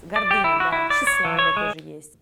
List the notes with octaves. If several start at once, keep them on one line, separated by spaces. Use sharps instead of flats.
D5
G4
E4
F#4
E4
D5
C#5
E3
C#5
G#3